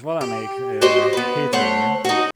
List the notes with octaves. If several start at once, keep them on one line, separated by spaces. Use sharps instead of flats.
G4
F#4 G4 C5 D#5
B3 B4
A3 C5 C#5 F#5
D#4 F#4